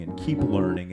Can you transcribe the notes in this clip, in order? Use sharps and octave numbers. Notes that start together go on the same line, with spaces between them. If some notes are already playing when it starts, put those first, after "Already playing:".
F#2 C#4
D4
C#3 F#3 C#4
E4